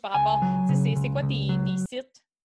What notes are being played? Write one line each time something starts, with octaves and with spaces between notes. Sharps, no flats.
C#2 G#5
F#3
C#3
C#2
C#2
F#3